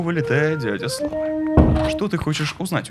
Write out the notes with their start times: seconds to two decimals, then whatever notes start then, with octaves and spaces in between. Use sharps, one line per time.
0.14 A#4
0.78 A#4
0.88 C5
0.99 D4 D5
1.10 D#4 D#5